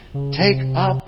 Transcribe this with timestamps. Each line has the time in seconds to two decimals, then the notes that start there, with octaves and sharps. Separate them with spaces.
0.14 C#3
0.39 C3